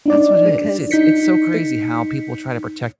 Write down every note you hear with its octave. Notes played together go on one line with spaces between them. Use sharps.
D4 D#4 D5
D#4 G6 B6 C#7